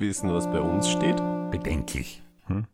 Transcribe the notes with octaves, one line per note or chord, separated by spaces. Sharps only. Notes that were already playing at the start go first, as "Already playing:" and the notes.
F3 D4